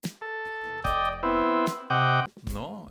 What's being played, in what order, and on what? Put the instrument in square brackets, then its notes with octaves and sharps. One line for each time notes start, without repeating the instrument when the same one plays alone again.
[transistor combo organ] A4
D5 D#5 G5
B3 C4 E4
C3 D#5 F#5 G5 D6